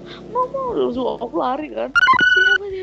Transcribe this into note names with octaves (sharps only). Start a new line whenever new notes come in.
F6
F#6
C6
B5
F#6